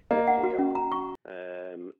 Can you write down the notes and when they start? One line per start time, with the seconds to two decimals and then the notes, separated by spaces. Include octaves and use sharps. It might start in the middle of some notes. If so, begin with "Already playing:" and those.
0.11 A#3 D#5
0.27 F#5
0.43 F#4
0.59 C#4
0.75 A#5
0.92 C#6